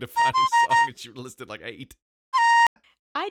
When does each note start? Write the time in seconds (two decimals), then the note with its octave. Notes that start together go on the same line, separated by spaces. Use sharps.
0.16 A#5
0.34 C6
0.52 A#5
0.70 A#5
2.34 C6
2.38 A#5